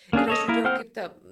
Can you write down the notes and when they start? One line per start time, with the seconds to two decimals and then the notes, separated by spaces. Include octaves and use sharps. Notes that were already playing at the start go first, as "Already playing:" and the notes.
0.13 A#3 C#4 D4 G#4
0.28 A4 C#5 D#5
0.48 A#3 E4 A#4
0.64 C4 C5 F#5 G5 F6